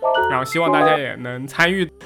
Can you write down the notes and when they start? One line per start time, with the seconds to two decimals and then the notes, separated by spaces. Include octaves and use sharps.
0.02 C5 D#5 E5 A5 A#5 D6
0.14 F#4 A4 A#5 F#6 F#7
0.31 E6
0.52 C7
0.66 D4 F#4 C#5 G#5 C6
0.80 B4 D#5 F5 G5 D#6 G#6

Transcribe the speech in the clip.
然后希望大家也能参与。